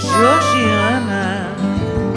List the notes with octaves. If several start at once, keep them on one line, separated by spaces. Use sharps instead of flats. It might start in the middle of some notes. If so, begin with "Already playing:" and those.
E5
D5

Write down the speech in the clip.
Georgiana,